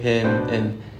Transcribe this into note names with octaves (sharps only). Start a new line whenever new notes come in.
B2 B3 D4 C5